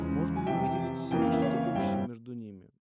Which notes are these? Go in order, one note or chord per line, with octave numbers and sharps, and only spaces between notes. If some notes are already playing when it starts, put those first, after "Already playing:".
Already playing: E2 C#3 F3 G#3
G#5
F2 C3 E3 E5 G5
F2 C#3 E3 A#3 G5
F5
E5
C#5 F5
G2 G3 C4 E5 G5